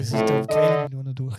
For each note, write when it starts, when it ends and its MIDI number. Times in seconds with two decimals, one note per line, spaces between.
0.12 0.38 41
0.12 0.38 45
0.12 0.38 57
0.49 0.82 50
0.49 0.82 75